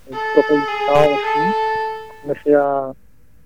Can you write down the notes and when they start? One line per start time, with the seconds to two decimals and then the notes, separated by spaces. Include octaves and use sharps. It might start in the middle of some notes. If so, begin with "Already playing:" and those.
0.13 A4
0.68 G#4
1.24 A4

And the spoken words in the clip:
proposital, assim. Comecei a